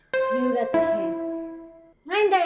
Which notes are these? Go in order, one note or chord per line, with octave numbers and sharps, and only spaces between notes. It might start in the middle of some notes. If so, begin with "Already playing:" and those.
C5
E4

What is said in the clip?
夕方編。ないんだよ。